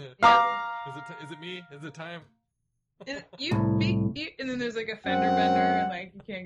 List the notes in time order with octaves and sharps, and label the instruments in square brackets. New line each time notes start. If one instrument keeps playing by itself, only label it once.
[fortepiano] F5 A#5 D6
[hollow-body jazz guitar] C2 A2
[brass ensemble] F#2 C4 F#5